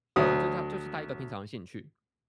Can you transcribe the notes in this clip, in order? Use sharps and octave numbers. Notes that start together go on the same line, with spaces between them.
D2 F#3 D#6